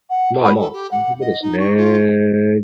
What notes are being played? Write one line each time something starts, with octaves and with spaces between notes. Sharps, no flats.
F#5
B5
A4
G4
F#5
D#5
D#4
C#6
F4